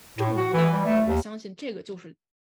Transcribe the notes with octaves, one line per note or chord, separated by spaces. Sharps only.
A2
F#4
E3
G3
A3
D#2